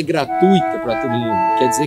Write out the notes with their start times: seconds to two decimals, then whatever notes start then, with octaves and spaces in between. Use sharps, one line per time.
0.15 F5
0.25 E4 F#5
0.56 E4
0.81 G#5
0.86 E4 G5
1.06 G#5
1.17 E4
1.27 A5
1.47 A4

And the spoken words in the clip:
gratuita para todo mundo, quer dizer